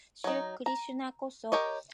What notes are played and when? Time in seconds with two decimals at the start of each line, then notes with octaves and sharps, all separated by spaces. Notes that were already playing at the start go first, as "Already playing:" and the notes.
0.24 F#3 D#4
0.66 A#5
1.52 G4 A#4 C#5 D#5